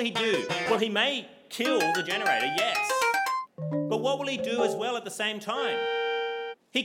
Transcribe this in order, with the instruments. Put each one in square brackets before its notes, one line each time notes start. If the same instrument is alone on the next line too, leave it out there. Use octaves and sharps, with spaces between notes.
[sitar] A3
B4
E3 F3
F2 B3 E4
[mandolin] D#4
G#5
F#6
G4
G5
G5
E5
G#4
C5
A#4
G5
C6
[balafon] D#3 D5
D4 C5 D5
F#4
A3 C5 C#5
G4 A4 C#5 D#5 G5 G#5
[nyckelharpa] A#4 G5